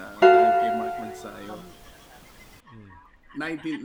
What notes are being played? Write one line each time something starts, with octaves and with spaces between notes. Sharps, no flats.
F#4 A4 F5 B5